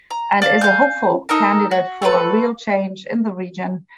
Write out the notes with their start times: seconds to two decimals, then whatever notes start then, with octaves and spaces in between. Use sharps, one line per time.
0.10 A#5
0.42 D5 F5 A5
0.61 F5 G#5 G6
1.29 D#4 A4 A#4 A#5
1.71 F#4
2.02 A3 C4 A4 B4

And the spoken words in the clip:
and is a hopeful candidate for real change in the region.